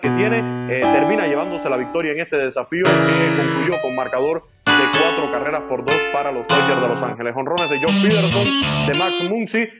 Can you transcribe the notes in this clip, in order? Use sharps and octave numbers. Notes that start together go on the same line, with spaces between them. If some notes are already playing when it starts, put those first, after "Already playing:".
B2
D4 E4 G5 G#5
C#3 E3 E4 A#4 D5
D#5
D4 F#4 G#4 B4
C#4 A4 C#5
F4 A4
C#3 F3 C4 F#4
A5
G3
E3
A#2
C#4
D2
F4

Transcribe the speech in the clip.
que tiene, eh, termina llevándose la victoria en este desafío que concluyó con marcador de cuatro carreras por dos para los Dodgers de Los Ángeles. Honrones de Jock Peterson, de Max Muncy,